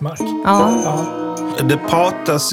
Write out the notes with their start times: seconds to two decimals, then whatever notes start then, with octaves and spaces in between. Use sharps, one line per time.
0.20 A3 D#4
0.59 A#1 A#2 F#3 B4 F#7
1.84 C3 G#3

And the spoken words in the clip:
mark. Ja, Ja. Det pratas